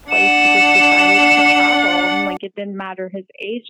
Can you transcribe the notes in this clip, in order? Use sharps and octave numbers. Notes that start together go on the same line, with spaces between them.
D4 F#5 E7